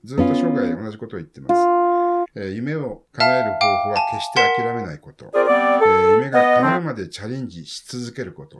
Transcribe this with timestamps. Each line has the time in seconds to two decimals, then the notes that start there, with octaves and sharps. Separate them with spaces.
0.18 B3 C#4 F4
1.49 F4
3.20 E5 F5 A5 F6
3.61 F5 G5 D6
3.96 G#5 A5
4.36 A#4 F#5 C6 B6 E7
5.33 C4 F4 G#4 A#4 D5
5.47 G3 B3 C4 D5
5.80 A4
6.33 B3 D#5
6.62 A2 F3 C4